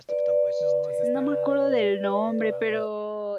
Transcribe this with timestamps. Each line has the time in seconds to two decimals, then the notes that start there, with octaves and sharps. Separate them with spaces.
0.09 B4 D5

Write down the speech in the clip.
es Tepetongo, es No, este... ese es- No me está acuerdo del nombre, pero